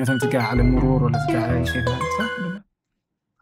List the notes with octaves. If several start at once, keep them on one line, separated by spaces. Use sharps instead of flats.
F#6
G#4
C7
G1
D3
F5
E4
E2
G#6
B4
C6
F#6